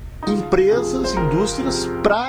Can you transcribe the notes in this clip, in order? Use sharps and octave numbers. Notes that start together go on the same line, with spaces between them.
D#4
C#2 F4
C3 F3 G#4
C5
C#2 A#4
C3 F3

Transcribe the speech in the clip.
empresas, indústrias para